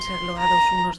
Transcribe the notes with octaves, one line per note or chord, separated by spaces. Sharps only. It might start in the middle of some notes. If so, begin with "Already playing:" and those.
Already playing: C6
A#5